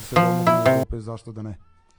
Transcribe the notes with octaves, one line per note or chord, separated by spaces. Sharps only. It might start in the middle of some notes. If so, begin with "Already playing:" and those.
F3
E4
C3